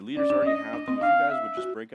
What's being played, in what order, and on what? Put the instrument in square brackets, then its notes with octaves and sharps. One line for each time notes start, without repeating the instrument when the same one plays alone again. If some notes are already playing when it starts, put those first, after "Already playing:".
[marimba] C#4 [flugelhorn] D5
[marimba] D4
[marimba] C#4 [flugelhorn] D#5
[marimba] D4
C4
[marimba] D4 [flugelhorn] F5
[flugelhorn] E5
[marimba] F#4